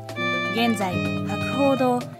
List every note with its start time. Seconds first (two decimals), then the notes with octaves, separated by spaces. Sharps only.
0.17 F3 B3 F4 D5
0.91 G2 D#3 G3 D4 G#4 D#5
1.29 D#5
1.65 C3 D#3 B3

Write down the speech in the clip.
現在博報堂